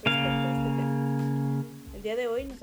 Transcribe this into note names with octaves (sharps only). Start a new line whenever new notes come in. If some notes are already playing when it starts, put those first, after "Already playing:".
C#3 A#3 F5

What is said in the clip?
respecto a este tema. El día de hoy nos